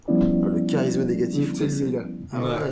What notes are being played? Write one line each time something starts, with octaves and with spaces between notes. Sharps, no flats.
F3 G3 B3 C#4 E4 D5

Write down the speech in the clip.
Ah, le charisme négatif. C'est quoi, lui là. Ah ouais, Ouais.